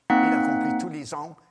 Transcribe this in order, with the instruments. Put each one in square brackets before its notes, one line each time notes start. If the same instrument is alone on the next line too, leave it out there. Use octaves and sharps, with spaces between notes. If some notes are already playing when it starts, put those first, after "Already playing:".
[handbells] A#3 C4 D#4 F#5 F#6 B6